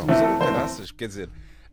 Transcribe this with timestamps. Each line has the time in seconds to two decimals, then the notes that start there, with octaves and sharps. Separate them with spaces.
0.09 E2 E3 A3 C4 E4
0.24 A4
0.40 E2 E3 A3 C4 C5